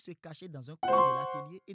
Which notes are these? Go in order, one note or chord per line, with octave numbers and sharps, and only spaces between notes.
C5 F#5 C6 C#6